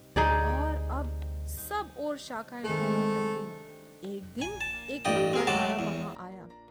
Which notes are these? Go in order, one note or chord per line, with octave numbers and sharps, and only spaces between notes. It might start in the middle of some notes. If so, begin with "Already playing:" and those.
D2 D#4 G#4 D5
D#3 G#3 A3 C4
G#5
A5
A1 G2 D5 D#5 G5 D#6
C4 G#4 A#4
F#3 G#3 F#4 A5 D6
E2